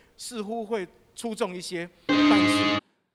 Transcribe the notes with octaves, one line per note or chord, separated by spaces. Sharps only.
D4 D#4 C5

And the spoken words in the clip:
似乎会出众一些，但是